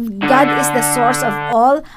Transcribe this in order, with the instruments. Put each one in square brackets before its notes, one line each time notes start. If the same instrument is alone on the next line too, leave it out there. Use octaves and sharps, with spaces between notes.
[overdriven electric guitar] D3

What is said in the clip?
God is the source of all